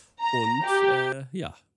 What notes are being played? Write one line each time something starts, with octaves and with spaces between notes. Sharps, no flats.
A#5
G4